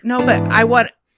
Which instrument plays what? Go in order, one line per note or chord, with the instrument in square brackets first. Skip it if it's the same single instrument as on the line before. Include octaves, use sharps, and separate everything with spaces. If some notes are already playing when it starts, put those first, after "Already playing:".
[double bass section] G#2 E3 [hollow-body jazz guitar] B3 D4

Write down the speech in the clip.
No, but I want.